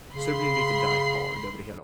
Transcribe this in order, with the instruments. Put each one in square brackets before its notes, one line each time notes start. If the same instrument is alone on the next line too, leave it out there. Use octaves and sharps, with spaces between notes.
[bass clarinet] C#3 [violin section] B5 C6 C7